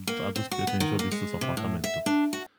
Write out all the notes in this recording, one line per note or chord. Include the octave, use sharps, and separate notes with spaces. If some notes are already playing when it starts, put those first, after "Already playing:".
A#3
C4
F#4
B3
D#3
A#3
G#3
C3
A2
E5
D4
F#4